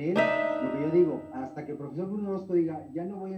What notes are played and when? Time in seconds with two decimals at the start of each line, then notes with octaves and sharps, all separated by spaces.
0.16 D4 D#4 E5